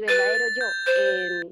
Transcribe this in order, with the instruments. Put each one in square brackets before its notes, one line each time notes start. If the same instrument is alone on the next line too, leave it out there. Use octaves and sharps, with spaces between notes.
[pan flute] B4 [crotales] A6
[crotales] A6
G6
[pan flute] C5 [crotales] G6